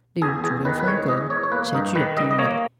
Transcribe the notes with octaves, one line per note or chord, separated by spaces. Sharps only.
E2 G#4
E2 G#4
D#3 B4
B4
G#3 C#5
E2 D#5
E2 C#5
C#5
A#3 B4
G2 D#4
D#3 B4
G3 D#5
D#5
A#3 C#5